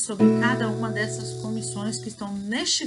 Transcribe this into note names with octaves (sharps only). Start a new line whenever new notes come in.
B2 A3 E4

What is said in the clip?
sobre cada uma dessas comissões que estão neste